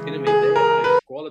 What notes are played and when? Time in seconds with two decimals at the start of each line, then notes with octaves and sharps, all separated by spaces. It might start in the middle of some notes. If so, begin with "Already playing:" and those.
Already playing: C#3 E3 G#3
0.27 G#4
0.56 A#4
0.84 B4